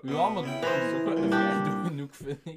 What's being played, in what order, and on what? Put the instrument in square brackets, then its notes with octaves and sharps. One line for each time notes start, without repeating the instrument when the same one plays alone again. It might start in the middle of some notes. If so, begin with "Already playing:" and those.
[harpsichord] B2 B3
C#3 E4 G5
[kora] E3 C5 [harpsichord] D#5 G#5 A#5
[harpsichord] C2 A#2
[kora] D4 G4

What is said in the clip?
ja, maar het komt ook Zo uit een vrij hoek, vind ik.